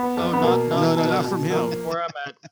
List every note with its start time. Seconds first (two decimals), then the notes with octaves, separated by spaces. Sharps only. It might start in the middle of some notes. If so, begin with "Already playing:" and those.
Already playing: B3
0.17 F2
0.33 B3
0.43 B2 A#3
0.71 B2
0.97 B2
1.24 B2
1.50 F3 A#3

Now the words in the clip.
oh, not not. No, no, uh, not from him. where I'm at.